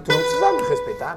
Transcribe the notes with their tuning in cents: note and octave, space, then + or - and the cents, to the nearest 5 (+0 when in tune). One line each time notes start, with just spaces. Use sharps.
B4 +0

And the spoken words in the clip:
tu não precisava me respeitar,